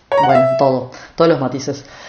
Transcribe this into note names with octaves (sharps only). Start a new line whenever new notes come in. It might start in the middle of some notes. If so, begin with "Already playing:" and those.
C#5
A#5
F#5
F5
E5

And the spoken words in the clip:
bueno, todo, todos los matices.